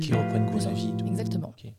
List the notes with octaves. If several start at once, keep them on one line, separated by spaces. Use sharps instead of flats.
A2 F3 F4 G4 B4 F5